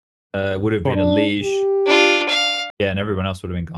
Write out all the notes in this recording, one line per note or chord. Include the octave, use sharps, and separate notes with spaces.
D4
G4
D4 F4
F5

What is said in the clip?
uh, would have been a leash. Yeah, and everyone else would have been gone.